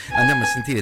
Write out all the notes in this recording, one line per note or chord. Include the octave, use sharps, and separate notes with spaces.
G#5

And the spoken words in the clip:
Andiamo a sentire